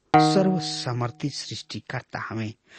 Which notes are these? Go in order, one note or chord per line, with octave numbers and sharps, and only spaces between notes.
D#3 F#5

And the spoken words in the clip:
सर्व समर्थी सृष्टिकर्ता हमें,